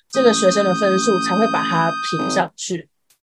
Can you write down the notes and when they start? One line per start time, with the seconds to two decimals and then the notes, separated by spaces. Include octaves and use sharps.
0.14 A1 D#6 G6
2.18 G#1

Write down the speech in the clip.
这个学生的分数才会把它评上去，